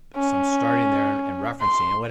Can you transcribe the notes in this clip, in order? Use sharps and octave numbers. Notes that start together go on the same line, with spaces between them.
C#4
C6